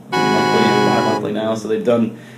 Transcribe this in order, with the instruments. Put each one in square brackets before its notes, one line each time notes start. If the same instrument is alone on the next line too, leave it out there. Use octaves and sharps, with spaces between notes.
[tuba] G#2 [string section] C3 D#3 G#3 [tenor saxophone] F#4 [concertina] G#5 B5